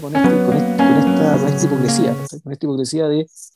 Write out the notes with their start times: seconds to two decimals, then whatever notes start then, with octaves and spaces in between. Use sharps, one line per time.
0.15 C#4
0.24 F#3 B3
0.52 A#3
0.79 A#3 C#4
1.07 F#3
1.34 C#3
1.61 C#3
1.88 A#3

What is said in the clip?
con, este, con, este, con, esta, con esta hipocresía, con esta hipocresía de,